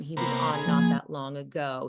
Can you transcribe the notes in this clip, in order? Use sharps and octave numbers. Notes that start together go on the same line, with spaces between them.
C3 A#3 B3
G#4
F3 A#3